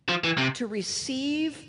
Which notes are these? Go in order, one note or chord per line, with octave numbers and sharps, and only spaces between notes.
F3
E3
C3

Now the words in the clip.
to receive